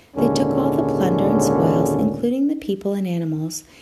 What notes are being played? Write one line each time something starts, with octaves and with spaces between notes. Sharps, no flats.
G#1 D#2 A#2 D3 G#3 C#4